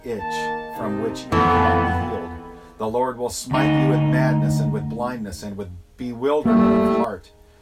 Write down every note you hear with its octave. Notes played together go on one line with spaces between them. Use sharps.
D#3 A#3 A5
C3 D#4
F2 E3 B3 A4
D2 D#4
G3 A3 A#3 E4